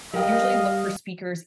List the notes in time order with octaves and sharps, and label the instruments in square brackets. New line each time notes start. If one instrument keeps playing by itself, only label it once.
[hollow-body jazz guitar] G3 A#4 G5 [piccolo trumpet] D#5 [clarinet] F5